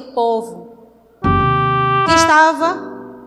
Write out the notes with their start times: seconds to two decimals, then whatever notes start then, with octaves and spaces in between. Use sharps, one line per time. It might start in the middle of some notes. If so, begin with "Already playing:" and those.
1.24 F#1 E3 G4
1.40 D#2 C3
2.07 E2 G#2 E4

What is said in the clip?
povo que estava